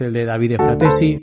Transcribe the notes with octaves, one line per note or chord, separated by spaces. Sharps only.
D2 D3 A3 F#4 A4
B4
A4 C5